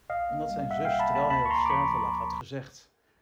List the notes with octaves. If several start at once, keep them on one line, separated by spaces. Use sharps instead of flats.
B1 D#5 F5
A#3
G3
B2 E5 F#5
B1 F5 G5
A5 B5
A#3
A5 B5
D2 A5 B5
C#6
D2 A#5 C6
D6
F3 B5 C#6